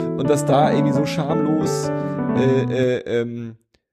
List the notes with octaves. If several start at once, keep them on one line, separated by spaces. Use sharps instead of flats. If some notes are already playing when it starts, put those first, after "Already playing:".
Already playing: E3 B3 E4 F#4 A4
D3 D4
C#4
G3 A3 D4
B3
E3 C#4
G3 B3 A4
G4
D3 A4
D4
F#3 C#4
B3
A3
B2 B3